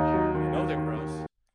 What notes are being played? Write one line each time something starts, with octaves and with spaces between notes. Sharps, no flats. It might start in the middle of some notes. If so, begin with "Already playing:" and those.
Already playing: D#2 D#4
F#3
D#3
D#3
D#3
D#3